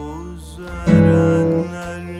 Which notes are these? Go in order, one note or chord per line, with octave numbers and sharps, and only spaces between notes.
G2 E3 G#3 E4 B4 C#5